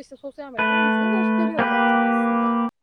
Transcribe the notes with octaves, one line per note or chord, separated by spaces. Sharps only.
A3 B4
A#3 G4 B4